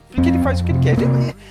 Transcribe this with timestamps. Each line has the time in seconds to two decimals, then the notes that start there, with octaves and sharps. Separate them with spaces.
0.17 F2 C4
0.45 F2
0.70 C3
0.92 A3
0.97 C3 A#3